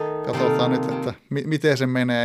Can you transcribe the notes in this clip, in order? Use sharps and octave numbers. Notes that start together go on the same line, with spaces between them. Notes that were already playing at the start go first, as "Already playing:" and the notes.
Already playing: D#3 A3 D#4 A4
C3 D#3 A#3 F4 A4
C3